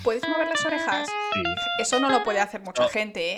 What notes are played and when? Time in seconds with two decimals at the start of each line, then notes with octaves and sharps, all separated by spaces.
0.23 E4
0.55 D5
0.69 E4
0.92 D4
1.08 G#4
1.32 E5
1.45 F5
1.57 F5
1.93 D#5
2.09 G#4
2.26 F#4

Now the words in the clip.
¿Puedes mover las orejas? Sí. Eso no lo puede hacer mucha gente.